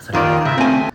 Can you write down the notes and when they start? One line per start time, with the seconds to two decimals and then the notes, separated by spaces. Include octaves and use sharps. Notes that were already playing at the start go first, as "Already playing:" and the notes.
0.13 D#2 D#3 F4 D5
0.45 C#3 E5
0.58 A3 C4 G#5